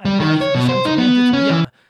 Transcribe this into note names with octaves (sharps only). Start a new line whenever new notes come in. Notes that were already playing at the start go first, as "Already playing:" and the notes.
G3
D#3
C#5
B2
C5
D#4
B3
C#4
E3